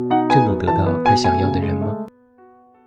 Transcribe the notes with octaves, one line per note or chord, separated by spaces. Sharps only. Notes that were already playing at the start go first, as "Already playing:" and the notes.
Already playing: B2
D#4 F#5
B3 G#5
F#2
E3 A5
B3
B2 G#5
A3 G#5
C#3
G#3
A3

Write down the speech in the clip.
就能得到她想要的人吗？